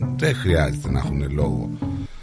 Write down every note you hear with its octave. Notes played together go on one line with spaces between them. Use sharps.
C3 B3
D3
B1 F#2 A#2
D#3 G#3
B2 E3 A3 D4
G#1 F2 C3 C#4